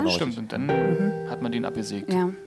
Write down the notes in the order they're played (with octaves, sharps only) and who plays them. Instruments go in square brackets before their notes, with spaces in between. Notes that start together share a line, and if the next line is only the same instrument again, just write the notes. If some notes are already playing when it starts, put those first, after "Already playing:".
[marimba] E3 B4 [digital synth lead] G4 [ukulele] A#4 G5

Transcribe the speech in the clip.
genau. Stimmt, und dann Mhm. hat man den abgesägt. Ja,